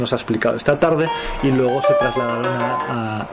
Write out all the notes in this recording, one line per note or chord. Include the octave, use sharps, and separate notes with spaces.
A#4
E3
D#3
F#5
G5
D5
G#5
C5
E3
F#3
D3
D#3